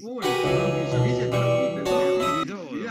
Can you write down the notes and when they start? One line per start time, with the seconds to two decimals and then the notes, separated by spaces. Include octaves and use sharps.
0.22 F#4 G4 A#4 B4 F#5 G#5
0.44 C#2 E3 G#5
0.92 B2
1.32 E3 G3 C#6
1.86 F#4 C#5 A5
2.20 E4 E5 D#6